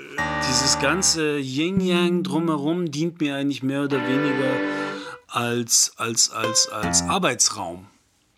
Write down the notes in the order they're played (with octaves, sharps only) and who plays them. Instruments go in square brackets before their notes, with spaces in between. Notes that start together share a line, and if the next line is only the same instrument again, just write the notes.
[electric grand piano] D#2 A#6 [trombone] D4
[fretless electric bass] F#3
[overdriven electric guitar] D3 G3 [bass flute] D4 [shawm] A4 [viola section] B4
[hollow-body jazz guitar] C5
F2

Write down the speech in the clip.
dieses ganze Yin-Yang drumherum dient mir eigentlich mehr oder weniger als, als, als, als Arbeitsraum